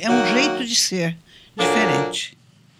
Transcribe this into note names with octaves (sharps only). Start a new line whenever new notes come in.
D#3 F#3 A#3 F#4
A#2 F#3 A#3 D4 A4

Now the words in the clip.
É um jeito de ser diferente.